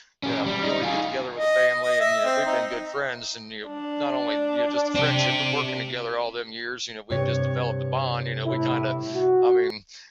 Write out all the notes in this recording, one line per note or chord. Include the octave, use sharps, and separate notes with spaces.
C#4 G4
G3
D#4
F4 G#4
D#5
D#5
E5
C4
D#4
D4
C4 G4
G2 C3 C#5
A2 E4
F#4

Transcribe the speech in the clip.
yeah, we always get together with the family, and you know we've been good friends, and you know not only you know just a friendship, but working together all them years, you know we've just developed a bond. You know we kind of, I mean,